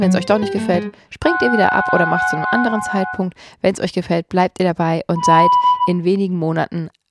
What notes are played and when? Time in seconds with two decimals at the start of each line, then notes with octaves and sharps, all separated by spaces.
0.02 F#3
0.16 C5
0.29 B4
0.42 G4
0.57 A3
0.74 G#3
1.24 F#5 G#5 C6 F#6
5.17 B5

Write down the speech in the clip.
Wenn es euch doch nicht gefällt, springt ihr wieder ab oder macht zu einem anderen Zeitpunkt. Wenn es euch gefällt, bleibt ihr dabei und seid in wenigen Monaten